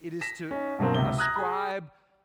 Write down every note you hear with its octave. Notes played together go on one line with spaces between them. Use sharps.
A#6 B6 E7
C#4 D#4
G2 B2 F#3 A#3 C4
C#2 C3 G7
A#5 D#6 F6 F#6 G#6 A#6
G#4 B5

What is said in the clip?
It is to uh, ascribe